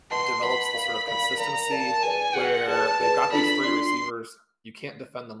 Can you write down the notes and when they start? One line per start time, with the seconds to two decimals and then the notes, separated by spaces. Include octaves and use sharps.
0.11 B4 D#5 F#5 A5 C6
0.42 B4 D#5 F#5 A5 B5
0.74 A#4 D5 F5
1.07 A#4 D5 F5 B5
1.39 A#4 D5 F5 A#5
1.71 A#4 D5 F5 A5
2.03 G#4 B4 D5 G#5
2.35 G#4 B4 D5 F#5
2.68 G#4 B4 D5 A5
3.00 G#4 B4 D5
3.32 D4 F4 A4 D5 B5
3.64 D4 F4 A4 D5 C6